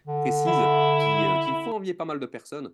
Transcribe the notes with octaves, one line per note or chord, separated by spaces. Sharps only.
D3
E4